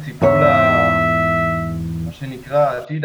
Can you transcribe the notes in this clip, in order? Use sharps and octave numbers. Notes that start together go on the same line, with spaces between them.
E2 G#2 C#5 E5